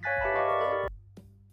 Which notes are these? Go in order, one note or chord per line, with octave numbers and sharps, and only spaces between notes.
C#5 F5 G#5 F#6 A6 B6
G4 B4 E5 A5 B5
D#5 F5 C#6 D6
G#4 A#4 D5 C#6
D5 B5
G4 A4 A#4